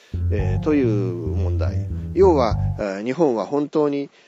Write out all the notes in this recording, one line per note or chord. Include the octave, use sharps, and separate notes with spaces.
F2
G1
F3
A#2
F2
G2
E2
E2
G1